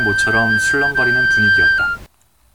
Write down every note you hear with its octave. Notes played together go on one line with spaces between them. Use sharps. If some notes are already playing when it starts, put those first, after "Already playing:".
Already playing: G6
G6
F6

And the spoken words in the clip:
모처럼 술렁거리는 분위기였다.